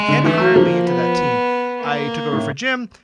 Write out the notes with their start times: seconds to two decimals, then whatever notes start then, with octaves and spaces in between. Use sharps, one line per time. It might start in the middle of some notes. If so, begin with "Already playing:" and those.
Already playing: G#3
0.08 D3
0.24 E3 A3
0.40 F#3
0.55 F3 A#3
0.86 B3
1.79 A#3
2.33 A2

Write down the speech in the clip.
Ken hired me into that team. I took over for Jim.